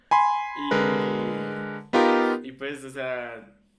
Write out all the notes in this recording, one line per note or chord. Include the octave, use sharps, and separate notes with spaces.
G#5 B5 C6
D3 G#3 A#4 B4
B3 D#4 F4 G4 A#4